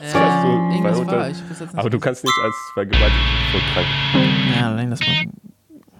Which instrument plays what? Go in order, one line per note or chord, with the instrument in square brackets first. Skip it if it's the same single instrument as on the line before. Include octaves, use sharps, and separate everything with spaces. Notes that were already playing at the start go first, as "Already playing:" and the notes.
[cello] F3 [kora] C#4 D5
[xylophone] C6 D6 E6 B6 C7
[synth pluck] A#1 [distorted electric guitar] C#3 A3
[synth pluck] D#3 G3 C4
[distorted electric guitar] D#4